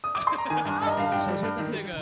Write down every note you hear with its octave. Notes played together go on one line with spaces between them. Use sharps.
D#6
D6
C6
A#5
D#3 G#5
G2
G2
D#5
G2 F5
G2 G5
G3
G2
D#3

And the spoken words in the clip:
哦，首先它可以。